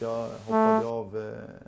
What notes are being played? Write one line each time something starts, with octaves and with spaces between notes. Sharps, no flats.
A3